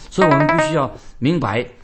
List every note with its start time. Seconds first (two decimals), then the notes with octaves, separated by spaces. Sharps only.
0.22 D#4
0.31 E4
0.40 D#4
0.49 E4
0.59 D#4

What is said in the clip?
所以我们必须要明白，